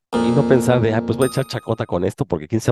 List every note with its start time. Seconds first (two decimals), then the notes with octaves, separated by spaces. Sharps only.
0.13 F2 A#2
1.22 D#6